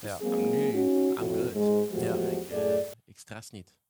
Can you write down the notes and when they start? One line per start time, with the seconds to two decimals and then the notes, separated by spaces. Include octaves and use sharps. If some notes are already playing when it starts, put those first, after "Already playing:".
0.20 F#3 G#3 A#3 C4 G#4
0.72 C#4 D#4 F#4
1.17 F2 A2 F4 F#4
1.53 G#2 G#3
1.91 E2 F3 G#3 A3 F#4 G4
2.51 A2 A3 G#4 D5